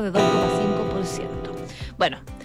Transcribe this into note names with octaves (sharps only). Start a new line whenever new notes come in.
A#1 E2 C3 B3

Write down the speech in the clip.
de 2,5%. Bueno,